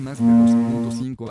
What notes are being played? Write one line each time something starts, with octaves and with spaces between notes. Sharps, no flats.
A#2